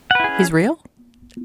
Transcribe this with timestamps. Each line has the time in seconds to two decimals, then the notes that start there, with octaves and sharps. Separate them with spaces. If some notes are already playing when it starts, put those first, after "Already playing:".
0.11 F#5
0.15 B4
0.20 E4
0.24 G#4
0.29 C#4